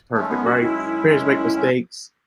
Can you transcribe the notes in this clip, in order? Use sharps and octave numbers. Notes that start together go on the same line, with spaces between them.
F#2 D#3 G#3 A3 C#4
B3
F#4
F#2 D#3 G#3 C#4 E4
F#2 D#3 G#3 C#4
D#3 G#3 C#4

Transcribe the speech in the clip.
perfect, right? Parents make mistakes.